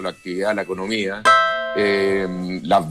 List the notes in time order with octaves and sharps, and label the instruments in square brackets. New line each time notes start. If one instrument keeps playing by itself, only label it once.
[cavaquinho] C5 E5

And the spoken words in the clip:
la actividad, la economía, las